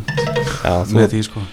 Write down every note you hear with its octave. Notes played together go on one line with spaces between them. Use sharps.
A5
A#4
E5
A#4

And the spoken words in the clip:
þú, með því sko.